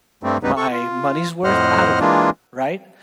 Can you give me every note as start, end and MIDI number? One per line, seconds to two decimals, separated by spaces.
0.23 0.37 43
0.23 0.37 55
0.23 0.37 57
0.23 0.37 60
0.43 0.51 38
0.43 0.51 44
0.43 0.51 55
0.43 0.51 59
0.43 0.51 63
0.43 0.51 71
0.57 0.67 69
0.57 0.67 85
0.72 1.28 65
1.44 1.99 41
1.44 1.99 45
1.44 1.99 72
1.44 1.99 75
1.44 1.99 78
1.44 1.99 89
2.00 2.30 52
2.00 2.30 56
2.00 2.30 58
2.00 2.30 62
2.00 2.30 65